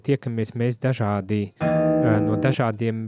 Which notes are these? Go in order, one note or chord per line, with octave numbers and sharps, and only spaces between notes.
D#2 E3 A#3 G#4 D#5 A6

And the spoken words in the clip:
tiekamies mēs dažādi, uh, no dažādiem